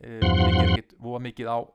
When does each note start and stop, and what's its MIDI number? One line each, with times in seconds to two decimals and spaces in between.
0.22 0.75 40
0.22 0.75 43
0.22 0.75 53
0.22 0.75 78
0.22 0.75 84